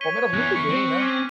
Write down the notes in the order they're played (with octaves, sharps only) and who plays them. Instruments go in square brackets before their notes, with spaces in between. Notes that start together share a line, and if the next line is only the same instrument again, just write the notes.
[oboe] C#5 [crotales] B6 D#7 G7
[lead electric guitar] E2 E3 [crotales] F#6
[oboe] C#6
[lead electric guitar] C4
[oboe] C#4 [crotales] D6 D#7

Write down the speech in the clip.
Palmeiras muito bem, né?